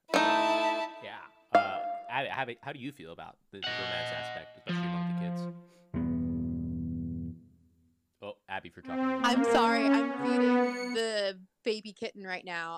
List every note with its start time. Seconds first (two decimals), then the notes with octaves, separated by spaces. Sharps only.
0.14 A3 D#4 E4 A5
1.55 F5
3.64 D#5 F#5
4.69 F3
5.94 E2 G2 B2 B3
8.83 C4
9.17 A#3
9.65 C#4
10.09 B3
10.57 C#7